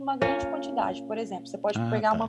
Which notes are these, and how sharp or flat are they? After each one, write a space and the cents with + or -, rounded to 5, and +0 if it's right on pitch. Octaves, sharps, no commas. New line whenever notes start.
A#3 -35 C#4 +0 F4 +5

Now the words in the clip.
numa grande quantidade. Por exemplo, você pode ah, pegar tá. uma